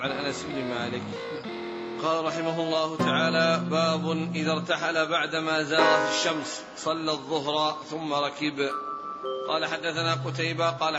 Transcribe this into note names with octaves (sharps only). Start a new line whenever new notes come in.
E2 F#4
F4 D#5
G#2 E3
A#4 C5
A3 F4
E4
B2 F3 C5
C4 D#4 G#4 A#4 B4
D6 E6
G4 C5 G7
C3